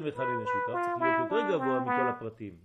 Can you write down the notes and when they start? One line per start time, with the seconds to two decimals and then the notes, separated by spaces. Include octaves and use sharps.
0.16 B4
0.44 B4
0.72 F4
1.00 E4
1.30 D4
1.57 C4
1.86 B3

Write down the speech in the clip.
מכנה משותף? צריך להיות יותר גבוה מכל הפרטים,